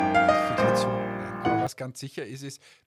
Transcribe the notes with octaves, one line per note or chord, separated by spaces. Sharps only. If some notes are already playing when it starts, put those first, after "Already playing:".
Already playing: G#1 F#2 D#3 G5
F5
D#5
A#1 A#2 G3 C5
A2 E3 F#5